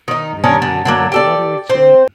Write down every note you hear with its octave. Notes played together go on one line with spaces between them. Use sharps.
D#3 D#4
D#3 C#4 D4 A#4
D3
D3 F#3 A#3
G4 A4 D5
C4 C5